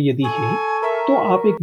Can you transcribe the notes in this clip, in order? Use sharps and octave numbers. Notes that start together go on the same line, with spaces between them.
A4 G#5 C#6
A#4 E5